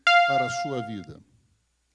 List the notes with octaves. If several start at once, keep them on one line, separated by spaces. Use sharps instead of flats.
F5